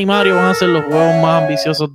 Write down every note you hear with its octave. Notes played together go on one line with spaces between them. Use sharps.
A4 A#4
C#4 E5 F#5 G#5